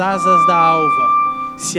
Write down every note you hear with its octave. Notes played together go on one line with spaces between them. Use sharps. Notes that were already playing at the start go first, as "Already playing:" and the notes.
D6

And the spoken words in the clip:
asas da alva, se